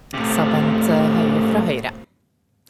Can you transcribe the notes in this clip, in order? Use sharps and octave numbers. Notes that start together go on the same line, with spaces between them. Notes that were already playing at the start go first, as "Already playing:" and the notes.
A2 C3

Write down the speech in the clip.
Sa Bent Høie fra Høyre.